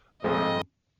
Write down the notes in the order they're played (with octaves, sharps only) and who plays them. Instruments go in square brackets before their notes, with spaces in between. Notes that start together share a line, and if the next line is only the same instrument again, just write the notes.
[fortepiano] F2 F3 G#3 [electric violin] D#5